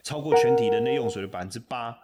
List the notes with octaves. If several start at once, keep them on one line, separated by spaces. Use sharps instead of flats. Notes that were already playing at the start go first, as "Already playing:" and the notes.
A#4 F#5